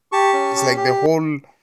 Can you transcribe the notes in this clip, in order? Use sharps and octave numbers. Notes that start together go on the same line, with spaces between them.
G4 A5 C#6
C#4
G4
G4